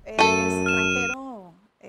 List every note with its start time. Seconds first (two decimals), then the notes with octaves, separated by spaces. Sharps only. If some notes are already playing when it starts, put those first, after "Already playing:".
0.19 F#2 A3 A4 D#7
0.66 F6 E7